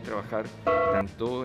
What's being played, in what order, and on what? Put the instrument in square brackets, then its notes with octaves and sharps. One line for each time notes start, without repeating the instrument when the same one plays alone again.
[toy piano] A#4 B4 C#6 [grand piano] E5